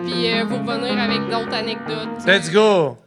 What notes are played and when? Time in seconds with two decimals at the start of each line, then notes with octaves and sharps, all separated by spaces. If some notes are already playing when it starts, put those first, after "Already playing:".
Already playing: F3
0.12 F3
0.32 G#3
0.50 C#3
0.71 C#4
0.89 G#3
1.08 C#2
1.27 F#3
1.47 C#2
1.66 A#3
1.86 D#3
2.05 A#3
2.24 A#3